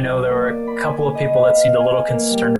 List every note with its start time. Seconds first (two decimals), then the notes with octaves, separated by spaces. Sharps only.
0.01 B1
0.27 A#3
0.42 D5
0.67 B5
0.85 G#5
1.15 D#5
1.35 B4
1.55 F5
1.80 G#5
2.08 A#3
2.31 G3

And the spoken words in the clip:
know there were a couple of people that seemed a little concerned